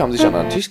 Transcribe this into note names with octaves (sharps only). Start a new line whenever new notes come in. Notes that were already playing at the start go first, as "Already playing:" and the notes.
A#2 F3 A3 D#4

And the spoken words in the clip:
haben sich an einen Tisch